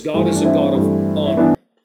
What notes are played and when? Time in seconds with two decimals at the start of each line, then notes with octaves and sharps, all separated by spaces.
0.14 G2 E3 A3
0.35 D4
0.44 C4 E4
0.75 G2 E3 A3
1.25 E4
1.37 E3 B3 D4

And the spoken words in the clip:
God is a God of honor.